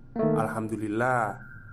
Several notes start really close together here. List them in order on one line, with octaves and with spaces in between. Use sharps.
A#3 A3 D#3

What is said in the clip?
Alhamdulillah